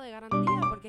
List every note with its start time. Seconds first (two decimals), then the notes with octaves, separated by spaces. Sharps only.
0.31 B2 G3 D4 D6
0.47 C6
0.62 D6